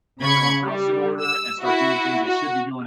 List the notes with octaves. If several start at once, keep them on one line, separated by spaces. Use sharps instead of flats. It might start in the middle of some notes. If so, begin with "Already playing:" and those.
C#3 B5 C#6 G#6 C#7
G3
E6
E4 F#4
F#4